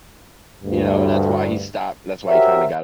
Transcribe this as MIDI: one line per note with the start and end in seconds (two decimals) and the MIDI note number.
0.65 1.68 38
0.65 1.68 43
2.28 2.65 66
2.28 2.65 67
2.28 2.65 70
2.28 2.65 72
2.28 2.65 73
2.28 2.65 76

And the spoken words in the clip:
you know, that's why he stopped. That's why he kind of got